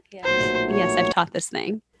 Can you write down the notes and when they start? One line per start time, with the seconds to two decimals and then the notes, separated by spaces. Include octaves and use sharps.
0.24 B1 A#2 F#3 A3 C5
0.71 C#5